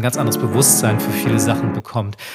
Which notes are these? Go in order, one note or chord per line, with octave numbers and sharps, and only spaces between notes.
D3 F#3 A3 D4 F4
C3 E3 G#3 B3
G2 E3 G#3 C#4
E2 C#3 F3 A#3 C#4
E3 G3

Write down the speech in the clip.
ein ganz anderes Bewusstsein für viele Sachen bekommt,